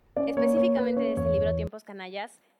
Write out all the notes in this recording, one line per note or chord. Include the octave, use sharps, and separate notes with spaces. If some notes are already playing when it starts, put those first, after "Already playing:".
C#4 D5
A#3 C#5
A#3 C#5
A#3 B4
C#4 C#5
E2 C#5
E2